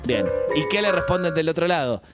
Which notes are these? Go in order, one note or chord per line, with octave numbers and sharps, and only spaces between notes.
D4 B4 C5 D5
F4 G#4 B5 A#6 C#7
C#5 C#6 D6 F6 F#6 G#6